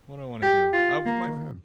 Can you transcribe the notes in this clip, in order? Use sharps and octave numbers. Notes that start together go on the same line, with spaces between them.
G4
F4
A#3